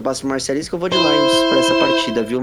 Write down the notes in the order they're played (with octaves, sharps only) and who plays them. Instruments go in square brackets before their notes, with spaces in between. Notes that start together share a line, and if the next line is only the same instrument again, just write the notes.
[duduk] E4 [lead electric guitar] C5